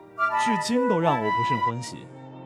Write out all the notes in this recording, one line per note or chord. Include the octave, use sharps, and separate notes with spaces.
E5 D6 F6
D#5 A5 B5
B4
E4 A5
B5